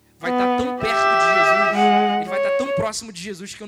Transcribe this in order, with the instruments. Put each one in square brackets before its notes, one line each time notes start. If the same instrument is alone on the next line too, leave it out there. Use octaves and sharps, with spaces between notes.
[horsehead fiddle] B3
G4 E5
G#3 F#5
C#5